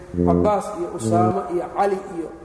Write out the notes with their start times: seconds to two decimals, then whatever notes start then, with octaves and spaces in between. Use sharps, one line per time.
0.13 F2
1.00 A2